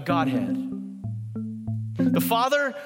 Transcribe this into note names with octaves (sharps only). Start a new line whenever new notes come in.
B2 C#4
C4
B3
G3
C4
G3
A2
A3
A2
F3 C4
B3
C4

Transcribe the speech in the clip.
Godhead. The Father,